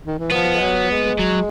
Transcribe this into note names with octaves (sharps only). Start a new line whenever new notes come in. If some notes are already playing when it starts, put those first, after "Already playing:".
D#3
E3
F3 B3
F#3
G#3
F#3